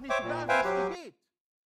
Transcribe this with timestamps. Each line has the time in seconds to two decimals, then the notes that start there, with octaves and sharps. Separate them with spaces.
0.10 C5 C#5 E5 G5 D6
0.22 A#2
0.49 B4 C5 E5 F5 G5 G#5
0.64 F#3 G4